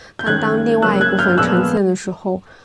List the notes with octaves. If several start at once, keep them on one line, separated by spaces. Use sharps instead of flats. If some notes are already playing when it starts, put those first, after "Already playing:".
G6
D#3 G#3 C#4 F#6 G#6
C#3 F#3 A#3 C#4 E6 F#6
F#6 G#6
F6 G6
A#2 F3 G#3 B3 E6 F#6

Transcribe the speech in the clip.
但当另外一部分呈现的时候，